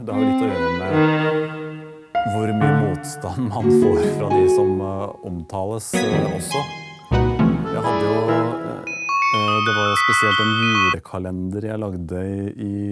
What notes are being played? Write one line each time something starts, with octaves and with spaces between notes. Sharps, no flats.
C4
B4
D#3
F5
D3
D3 A#3 F#4
E4 G#4 A4
D3 G#3
F#4 A4 G#5
F#3 A#3 B3 D#6 G#6 B6
F2 D#3 G3
G#5 C6
C2 A#2 D#4 F#4 B4 F#5
C3 E3 F3 A3 C#4
A4
E4 G#4 D5
E3 E5 F5
D#7
C#6
C#7
G7
D#6
F#6
E6
B6
C#6
G7
D#7
C#6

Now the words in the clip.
Det har jo litt å gjøre med hvor mye motstand man får fra de som eh, omtales eh, også. Jeg hadde jo eh, eh, Det var jo spesielt en julekalender jeg lagde i, i